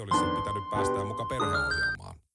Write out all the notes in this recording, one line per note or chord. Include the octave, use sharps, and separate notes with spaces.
F2 D#3 B3 D4 C6
B2 B3 D4 G4
D3 G#3 D4 D#6
F6
G6